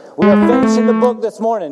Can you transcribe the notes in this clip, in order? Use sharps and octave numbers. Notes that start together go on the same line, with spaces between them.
G#3
G#3
E4
C4
A3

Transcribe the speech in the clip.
We are finishing the book this morning.